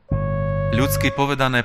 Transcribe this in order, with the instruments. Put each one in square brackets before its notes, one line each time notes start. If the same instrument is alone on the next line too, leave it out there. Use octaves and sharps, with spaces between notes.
[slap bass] G1 A2 [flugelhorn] C#5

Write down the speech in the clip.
ľudsky povedané